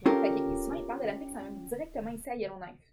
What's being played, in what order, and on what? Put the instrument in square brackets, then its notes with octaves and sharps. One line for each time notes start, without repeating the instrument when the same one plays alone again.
[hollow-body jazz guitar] C#4 F4 G4 A4 A#4